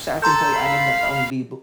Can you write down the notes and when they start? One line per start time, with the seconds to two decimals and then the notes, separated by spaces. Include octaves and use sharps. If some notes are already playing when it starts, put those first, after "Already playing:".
0.22 A4 A#5 C6 G6
0.54 F5 B5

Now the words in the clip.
sa atin po ay anim na taong libo,